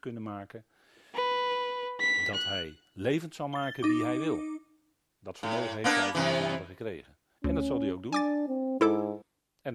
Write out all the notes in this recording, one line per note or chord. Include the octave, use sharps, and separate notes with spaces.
B4
B6
F#6
A6 G7
D#4 D6
A2
A#3 B3 D4
C3 E3
D2 C#4
D4 G#5 D6 A6
C4
G#2 E4 A4 D6